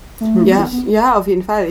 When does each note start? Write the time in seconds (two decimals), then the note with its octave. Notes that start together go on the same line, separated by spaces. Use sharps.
0.21 A3
0.51 B3
0.72 B3